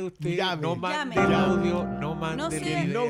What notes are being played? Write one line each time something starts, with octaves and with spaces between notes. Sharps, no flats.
C#2 G3 D5 G5 D6 F6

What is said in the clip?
usted, Llame. no mande el Llame. audio, no mande No el sea- Que video.